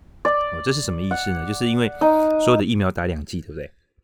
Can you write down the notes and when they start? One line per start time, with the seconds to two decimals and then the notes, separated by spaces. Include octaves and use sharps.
0.25 D5
1.11 F#5
2.01 D#4